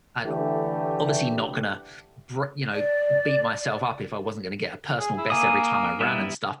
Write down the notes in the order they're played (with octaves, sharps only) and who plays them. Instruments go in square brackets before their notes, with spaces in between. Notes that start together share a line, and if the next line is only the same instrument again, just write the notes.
[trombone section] D3 E3 A3 G4
[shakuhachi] D5
[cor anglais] G#4
E4
[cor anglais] A#3 [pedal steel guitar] G#5 D#6
[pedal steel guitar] G3 B3 E4